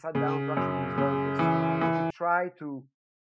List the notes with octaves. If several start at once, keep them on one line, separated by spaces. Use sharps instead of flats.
C#3
F#2
C#3
E3
E3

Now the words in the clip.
sat down to actually resolve this or to try to